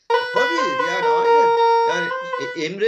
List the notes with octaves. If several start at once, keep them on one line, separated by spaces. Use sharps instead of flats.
A#4
B4
B4
C5
B4
A#4
A#4
A#4
B4
C5
B4